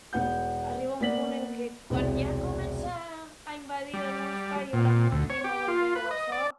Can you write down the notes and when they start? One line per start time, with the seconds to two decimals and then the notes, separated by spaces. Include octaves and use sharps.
0.13 E1 B3 F#5 G6
1.00 A#3 B3 D5 B6 F#7
1.90 E1 C2
3.94 G3
4.73 A#2
5.12 D2
5.30 C#5
5.44 G4
5.68 F4
5.96 B4
6.11 D#5
6.32 D5